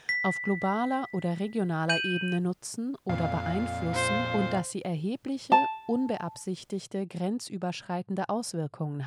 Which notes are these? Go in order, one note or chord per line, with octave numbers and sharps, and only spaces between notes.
B6
G6 D#7 F#7
F2 A#2 F5
C5
A5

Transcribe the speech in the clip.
auf globaler oder regionaler Ebene nutzen oder beeinflussen und dass sie erhebliche, unbeabsichtigte, grenzüberschreitende Auswirkungen